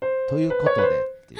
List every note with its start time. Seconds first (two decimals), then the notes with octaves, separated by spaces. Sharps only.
0.02 C5
0.50 B4
0.66 C#5
0.78 B4
0.83 C5